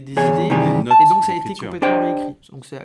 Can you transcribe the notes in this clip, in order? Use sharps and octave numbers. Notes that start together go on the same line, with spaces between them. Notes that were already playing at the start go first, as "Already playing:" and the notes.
E2 G#4 C#5 G#5
C3 D#3 E3 G3 G4 G#4
A5
D4 G4 C5 D#5 G5